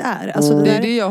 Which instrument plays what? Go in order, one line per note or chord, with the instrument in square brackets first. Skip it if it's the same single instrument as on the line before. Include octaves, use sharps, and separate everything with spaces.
[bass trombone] D3